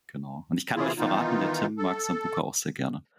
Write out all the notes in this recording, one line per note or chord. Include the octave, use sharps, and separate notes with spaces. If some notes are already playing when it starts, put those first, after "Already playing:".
C3 E3 A#3 E4 F4 G#4
D#3 E3 B3 D#4 F4
A4